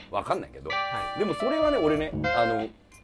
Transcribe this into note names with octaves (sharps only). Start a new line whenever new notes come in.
D5 G5 D6 B6
E5
D2 G#2
C5 F5